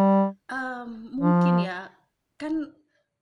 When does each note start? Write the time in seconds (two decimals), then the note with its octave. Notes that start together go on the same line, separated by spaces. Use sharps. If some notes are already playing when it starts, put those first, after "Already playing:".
Already playing: G3
1.20 F3